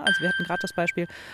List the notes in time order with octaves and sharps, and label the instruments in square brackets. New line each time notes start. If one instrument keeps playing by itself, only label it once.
[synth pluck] G6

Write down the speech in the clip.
Also wir hatten gerade das Beispiel,